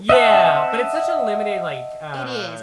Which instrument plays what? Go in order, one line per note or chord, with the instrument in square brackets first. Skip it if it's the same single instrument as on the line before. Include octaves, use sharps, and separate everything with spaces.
[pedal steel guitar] D#5 E5 F#5 A5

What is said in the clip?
yeah, but it's such a limited like. Uh, It is.